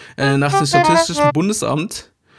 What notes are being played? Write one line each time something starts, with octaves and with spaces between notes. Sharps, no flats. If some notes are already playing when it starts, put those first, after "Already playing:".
G#4
G4
F4
D#4
E4
D4